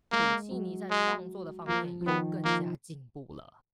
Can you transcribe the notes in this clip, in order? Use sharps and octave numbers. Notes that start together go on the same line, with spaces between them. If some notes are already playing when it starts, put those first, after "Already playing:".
G#3 A#3
F#3
G#3
F3 A#3
F3
D#3 B3
F3 A#3